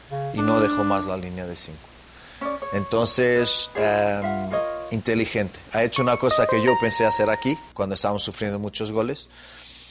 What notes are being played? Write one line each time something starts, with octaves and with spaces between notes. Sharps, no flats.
C#3
D4
C#4 D5
C#5
B4 D#5
E4 F4 G#4
F4 E5 F#5
F4 A#4 C#5 D#5
C#6
D#5
C5
A#5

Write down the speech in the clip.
y no dejó más la línea de 5. Entonces, em, inteligente. Ha hecho una cosa que yo pensé hacer aquí, cuando estábamos sufriendo muchos goles.